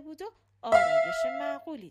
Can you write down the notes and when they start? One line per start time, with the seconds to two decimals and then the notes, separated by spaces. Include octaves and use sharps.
0.72 E5 F5